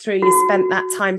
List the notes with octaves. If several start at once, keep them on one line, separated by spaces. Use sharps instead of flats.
F#4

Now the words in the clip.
through, you spent that time